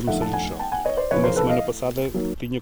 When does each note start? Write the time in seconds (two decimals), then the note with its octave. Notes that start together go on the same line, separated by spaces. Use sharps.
0.07 F1 D#2 D3 F3 A3 E5 F#5
0.22 A5
0.33 F#5 G#5
0.59 G5 A5
0.72 F#5 G#5
0.85 C#5 D#5
0.97 C5 D5
1.11 E2 C#3 F3 B4 C#5
1.23 A#4 C5
1.36 A4 B4
1.49 D#5 F5
2.14 D#3 F#3 A#3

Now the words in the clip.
maçãs no chão. Na semana passada tinha